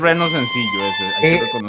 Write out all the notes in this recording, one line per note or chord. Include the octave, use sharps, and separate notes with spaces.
C6
A5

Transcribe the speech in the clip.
terreno sencillo ese, hay que Eh, reconocerlo.